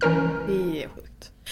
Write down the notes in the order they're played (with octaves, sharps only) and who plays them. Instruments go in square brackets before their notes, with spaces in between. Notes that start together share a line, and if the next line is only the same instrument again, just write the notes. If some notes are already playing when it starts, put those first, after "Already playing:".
[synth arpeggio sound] E3 C#4 A#4 F6